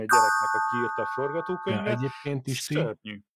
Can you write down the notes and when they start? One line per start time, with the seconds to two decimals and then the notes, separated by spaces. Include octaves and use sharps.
0.09 A5 C#6 D#6 F#6 G6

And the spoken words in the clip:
a gyereknek, aki írta a Ja, forgatókönyvet. egyébként is Szörnyű.